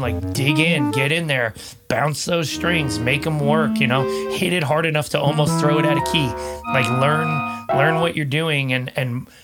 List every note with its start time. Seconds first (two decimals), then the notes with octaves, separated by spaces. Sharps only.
0.03 F2
0.21 F#2
0.34 A#2
0.48 D#4
0.65 F3
0.78 D4
0.92 A4
2.50 E2 D#4
3.39 A3
3.94 G4 C5
5.26 D#3 A#3
5.47 E3 E4
5.99 D2 A#5
6.64 G#2 A#3 D#6
7.69 E4 F#4 E5 F5 G5